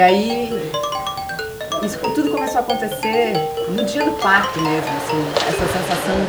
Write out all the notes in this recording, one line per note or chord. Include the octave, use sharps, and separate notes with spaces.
D5 A#5
G5
A#4
D5 C6
D6
G5 C6
D6
G5
G6
A4 F#6
D#5
D6
D#5
A4 A#5
A4
A5
D#5
C5 G5
C5
A5
G5
A#4 G5
A#4
D5
A4 A5
F#5 D6
C5 C6
C6
F#5 A#5
D#5 A5
A#4 A#5
C5
G4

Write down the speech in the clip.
aí isso tudo começou a acontecer no dia do parto mesmo, assim, essa sensação